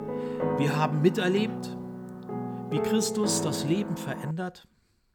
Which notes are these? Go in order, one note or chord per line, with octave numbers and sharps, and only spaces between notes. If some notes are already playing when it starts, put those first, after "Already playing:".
Already playing: G#1 G#2 D#3 G#3 A3 G#4 A4
B3 B4
G#1 G#2 D#3 B3 B4
B1 B2
B1 B2 G#3 G#4
G#4
A3 A4
G#1 G#2 E3